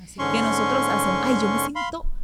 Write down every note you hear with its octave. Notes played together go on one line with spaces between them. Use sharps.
G#2 D3 C#4 C6 C#6
F5 B5 C6